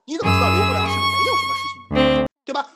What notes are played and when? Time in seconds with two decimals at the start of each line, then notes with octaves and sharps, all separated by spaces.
0.22 F#2 G#4 E6
0.87 C#6
1.91 D2 C4